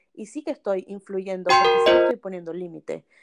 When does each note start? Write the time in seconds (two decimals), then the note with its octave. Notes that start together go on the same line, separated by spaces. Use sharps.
1.49 F#4 G5 C6 G6 C#7
1.65 A#4
1.86 F4 C5 D#5